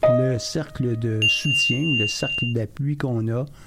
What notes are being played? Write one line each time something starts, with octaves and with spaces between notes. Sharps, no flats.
D#5
F7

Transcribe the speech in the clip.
Le cercle de soutien ou le cercle d'appui qu'on a